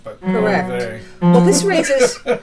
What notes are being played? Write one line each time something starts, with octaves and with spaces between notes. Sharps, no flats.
F#3
F3